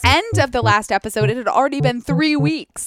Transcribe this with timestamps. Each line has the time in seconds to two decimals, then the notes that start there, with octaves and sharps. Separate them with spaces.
0.03 F2
0.32 G#2
0.62 A2
1.21 C3
1.80 D3
2.10 E3
2.39 D3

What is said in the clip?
the end of the last episode, it had already been three weeks.